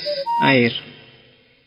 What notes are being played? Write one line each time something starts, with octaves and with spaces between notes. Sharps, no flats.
D5
C#5
A#5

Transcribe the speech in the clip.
air.